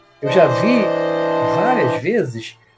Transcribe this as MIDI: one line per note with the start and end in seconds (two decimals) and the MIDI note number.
0.24 1.95 52
0.24 1.95 62
0.24 1.95 72
0.24 1.95 75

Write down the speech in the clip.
Eu já vi várias vezes